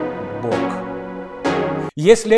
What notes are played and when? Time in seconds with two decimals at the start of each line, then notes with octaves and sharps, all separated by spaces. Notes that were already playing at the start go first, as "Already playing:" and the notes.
Already playing: F#2 C#3 F3 B3 D#4 B4
0.51 A#2 F#3 C#4
1.45 F2 D#3 F#3 C#4 G#4